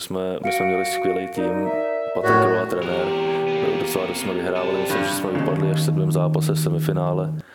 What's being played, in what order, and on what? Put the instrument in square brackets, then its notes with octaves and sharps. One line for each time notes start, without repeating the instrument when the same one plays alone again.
[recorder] F#4 [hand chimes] F5 C#7 D7
[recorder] D#4 [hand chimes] A#4 D5
[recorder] E5
[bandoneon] A2 F#4 [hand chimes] A#4 [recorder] C#5
[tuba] E2 [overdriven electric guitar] C3 A#4 [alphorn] G4
[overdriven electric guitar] A#3 B3
[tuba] C3
[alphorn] G3 [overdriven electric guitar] B3 A5
[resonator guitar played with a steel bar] G2
[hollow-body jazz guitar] D#2 A2 C#3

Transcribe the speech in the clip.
jsme, my jsme měli skvělý tým, Patrik Roa trenér, docela dost jsme vyhrávali, myslím, že jsme vypadli až v sedmém zápase v semifinále,